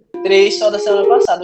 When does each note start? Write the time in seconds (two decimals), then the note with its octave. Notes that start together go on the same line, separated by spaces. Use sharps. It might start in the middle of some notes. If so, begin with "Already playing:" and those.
0.14 F4
0.74 G#4
0.89 G4 A4
1.03 G#4 A#4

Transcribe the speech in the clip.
Três só da semana passada.